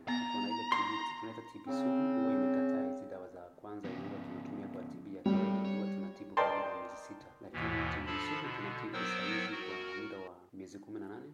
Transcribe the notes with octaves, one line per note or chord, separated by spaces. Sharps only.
B3 A#5
C6
C#3 C4
F3 B3 C#4
G3 A4 C#5
C#5
A#4 D5 D#5 G5 A5 C6
D#2 G#2 B2 E3
F3 D4 F4 A4 A5 B5
B2 D3
F#3 B3 A#4 C5 G5 E6
F#4 A#4